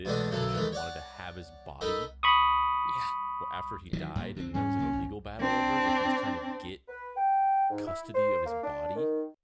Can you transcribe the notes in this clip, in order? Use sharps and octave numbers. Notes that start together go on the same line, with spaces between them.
E2 B2 G#3 A3 D4 G#5
B1 F#2 D3 F#3 A4
D#3 E3 G#3 A3
C#5 D5 F#5
D#4 A4 A#4 D#5 B5
B5 C#6 D#6
D#3 E3 F#3
F2 A#2 G3
D3 C4
G#2 C#3 G3 C#4
C3 F3 A#3
G#1
C4 D4
B4
G5
G#2
E4
C5
A#3
D4
D#3